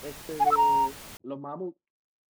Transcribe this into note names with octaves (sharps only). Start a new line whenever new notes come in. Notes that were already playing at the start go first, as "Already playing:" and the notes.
G#5
F#5
E6
A#5